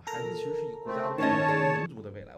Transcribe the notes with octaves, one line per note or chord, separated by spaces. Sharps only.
A4 A#4 A#5
A3 C4
A2 D#3 C#4 C#5 D#5 A5
G#4 D5